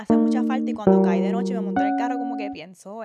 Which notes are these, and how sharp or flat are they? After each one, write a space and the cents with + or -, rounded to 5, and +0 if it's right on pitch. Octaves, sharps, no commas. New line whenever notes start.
A#3 -35 D#4 -40
G3 -40 F4 +15 A#4 -15
C#4 +0 F#5 +0